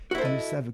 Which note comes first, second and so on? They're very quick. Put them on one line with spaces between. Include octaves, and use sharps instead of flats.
F#4 E4 C5 A4 D#5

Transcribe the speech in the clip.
qui ne savent